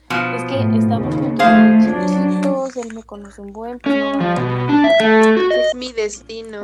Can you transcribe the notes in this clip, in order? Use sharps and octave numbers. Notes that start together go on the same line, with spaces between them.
B2 F3
A2
D#2 C#3
F3 A3 G#4 C5 F5
F#3 D4
C#4
F3
B2
D4
E5
A3
F#4
D#5